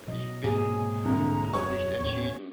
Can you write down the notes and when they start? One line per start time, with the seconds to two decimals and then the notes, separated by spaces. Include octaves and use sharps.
0.07 B2 F#3 D#5
0.44 G#2 C3 A#3 G#4 G#5
1.05 C2 D3 A#5
1.53 E1 F#2 F#3 C#5 C#6
2.01 D#2 A2 B3 C#4